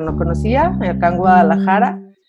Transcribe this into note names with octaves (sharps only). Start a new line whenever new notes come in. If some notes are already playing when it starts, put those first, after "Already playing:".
D2
C2
G3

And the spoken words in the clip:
no conocía, acá en Guadalajara.